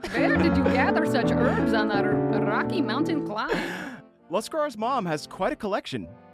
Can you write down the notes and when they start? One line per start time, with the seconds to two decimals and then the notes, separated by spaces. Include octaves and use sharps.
0.17 E3 C#4
0.35 F#2
0.41 C#4
0.52 F#2
0.65 B3 C#4
0.87 A3 D4
1.06 B2
1.23 E2 D4
1.41 A3
1.58 A3 C#4 E4
1.76 A3
1.93 C#3 D4 F#4
2.12 C#3
2.30 A3
2.47 A3
2.65 B2
2.82 A3
3.00 E3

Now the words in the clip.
Where did you gather such herbs on a r- rocky mountain climb? Luskrar's mom has quite a collection.